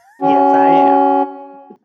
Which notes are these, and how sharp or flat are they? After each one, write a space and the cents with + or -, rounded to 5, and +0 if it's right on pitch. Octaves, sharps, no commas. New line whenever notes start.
C#4 +10 F#4 +40